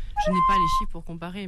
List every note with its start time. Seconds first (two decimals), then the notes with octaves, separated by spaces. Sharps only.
0.16 G#5
0.23 D#5
0.31 C6